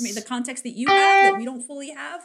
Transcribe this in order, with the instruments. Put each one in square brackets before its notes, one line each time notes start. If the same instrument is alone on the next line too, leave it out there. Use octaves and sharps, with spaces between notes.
[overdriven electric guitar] G4